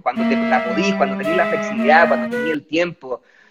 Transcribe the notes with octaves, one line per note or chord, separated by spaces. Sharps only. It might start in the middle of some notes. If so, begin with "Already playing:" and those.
A#3 E5
G3
G#3 E5
A#3 E5
D#5
B4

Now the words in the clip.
cuando te la podís, cuando tenés la flexibilidad, cuando tenés el tiempo,